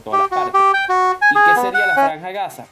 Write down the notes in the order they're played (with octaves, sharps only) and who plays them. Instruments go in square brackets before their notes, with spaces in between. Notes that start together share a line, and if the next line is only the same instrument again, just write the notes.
[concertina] G4
F#4
G4
G5
F#4
G#5
G#4
B3
F#5
C#4